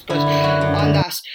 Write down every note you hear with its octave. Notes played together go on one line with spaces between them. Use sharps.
D3 E4
F#2
F#3 F#4
F#2
D3